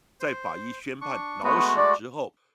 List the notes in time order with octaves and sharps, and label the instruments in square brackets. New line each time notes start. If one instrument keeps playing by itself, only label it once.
[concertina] C5
D4 C#6
[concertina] G#3 A3 F#4 [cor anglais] B3
[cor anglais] D5